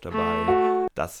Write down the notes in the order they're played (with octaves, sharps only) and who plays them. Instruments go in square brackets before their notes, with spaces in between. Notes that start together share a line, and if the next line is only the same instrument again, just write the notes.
[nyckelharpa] A3
[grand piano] F#4